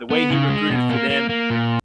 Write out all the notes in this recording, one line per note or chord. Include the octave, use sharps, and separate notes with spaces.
B3
C#3
G#3
B2
A#3
A#3
A#3
A#2